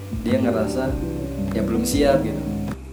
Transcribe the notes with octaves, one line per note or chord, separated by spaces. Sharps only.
A2
A2
F#3
D4
C3
E3
C#4
G2
E3
B3
G#2
D#3
C#4
G#2